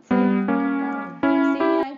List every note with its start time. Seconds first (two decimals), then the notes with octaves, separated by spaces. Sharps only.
0.11 G3 B3
0.48 A#3 C#4
1.23 C#4 E4
1.60 E4 G4